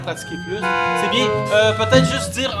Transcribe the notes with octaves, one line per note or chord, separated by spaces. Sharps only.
G6
F4 B4 F5 F#5 G#5
C5
E5